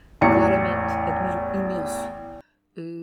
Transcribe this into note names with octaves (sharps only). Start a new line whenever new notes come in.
A1 E2 C#7